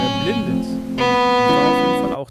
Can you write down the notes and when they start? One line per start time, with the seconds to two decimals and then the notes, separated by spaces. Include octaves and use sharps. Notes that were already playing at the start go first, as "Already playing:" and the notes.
Already playing: A2 F#3 A3 C4 C#4
0.44 F3 A3 C4
0.97 B3
1.49 D#3 G#3 C#4 E4